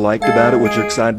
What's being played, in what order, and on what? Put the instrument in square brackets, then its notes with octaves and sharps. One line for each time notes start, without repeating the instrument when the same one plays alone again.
[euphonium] G#3 [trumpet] A4 [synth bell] F5 G#6 C7
[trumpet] G#4 [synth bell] C7 D7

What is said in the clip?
liked about it, what you're excited